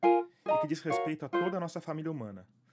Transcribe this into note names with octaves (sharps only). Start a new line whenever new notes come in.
F4 A#4 F5 G#5
G#4 D#5 A#5
F#4 A#4 C#5 F5
F4 G#4 C5